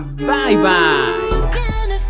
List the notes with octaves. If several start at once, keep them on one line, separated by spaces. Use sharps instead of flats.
D4 G#4
D#4
F4
F#4 A4
F4
F#4
F#4